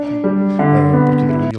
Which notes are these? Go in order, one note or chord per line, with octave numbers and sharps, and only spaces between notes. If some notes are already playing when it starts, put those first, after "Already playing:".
Already playing: D4
G3
D3
B3
E4